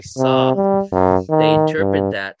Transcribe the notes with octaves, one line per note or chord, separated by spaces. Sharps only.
C3
G3
F#2
D#3
G2